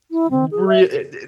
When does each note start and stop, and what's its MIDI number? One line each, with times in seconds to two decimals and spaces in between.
0.11 0.30 64
0.31 0.45 60
0.51 0.68 68
0.68 0.79 76